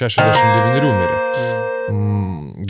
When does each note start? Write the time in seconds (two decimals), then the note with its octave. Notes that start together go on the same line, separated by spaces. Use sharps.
0.18 D#3 C5
0.35 A#3